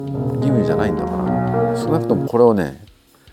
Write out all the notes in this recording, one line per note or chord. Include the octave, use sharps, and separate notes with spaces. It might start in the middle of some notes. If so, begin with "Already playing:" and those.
Already playing: C#3
E1
G#3
D#2
F#3
B1
A#3
A#2
C#3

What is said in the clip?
義務じゃないんだから少なくともこれをね